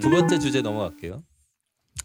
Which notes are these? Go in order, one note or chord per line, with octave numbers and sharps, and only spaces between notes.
D#4
F4
E3
D4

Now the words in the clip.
두 번째 주제 넘어갈게요.